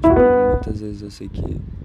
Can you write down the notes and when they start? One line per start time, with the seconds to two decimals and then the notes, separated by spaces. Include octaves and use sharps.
0.04 E4
0.10 F#4
0.16 B3